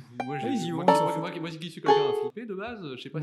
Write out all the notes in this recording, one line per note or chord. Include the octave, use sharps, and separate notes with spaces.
G5
C#4 A4 D5 A5 A#5
F#4 G#4 A4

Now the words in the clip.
moi, j'ai- moi, moi, moi moi suis quelqu'un à flipper de base, je sais pas